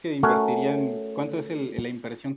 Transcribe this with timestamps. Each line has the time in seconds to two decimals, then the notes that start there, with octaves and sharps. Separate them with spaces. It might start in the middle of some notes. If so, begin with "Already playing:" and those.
0.23 A3 C#4 F#4 A#4 C#5